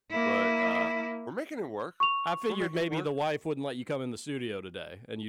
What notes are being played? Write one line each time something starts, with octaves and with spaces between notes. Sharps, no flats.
A#3 E4
C#6 F7